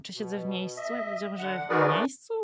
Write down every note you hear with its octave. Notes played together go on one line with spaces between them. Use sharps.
B2
D#5 E5
D3 F#5
D#4 F#4 G#4 A#4 B4 D5
E3 F3 G#3 A3 C#4 D4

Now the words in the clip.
Czy siedzę w miejscu? Ja powiedziałam, że w miejscu?